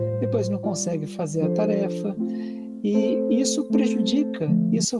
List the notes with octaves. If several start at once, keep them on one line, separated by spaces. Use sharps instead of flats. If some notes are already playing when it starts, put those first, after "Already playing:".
Already playing: A2 G3 F4 C5
G3 F4 D5
F3 D4 F4 A4 C5
A3 C4 F4
A3 C4 A4 C5
A3 C4 A4 C5
D3 F3 A3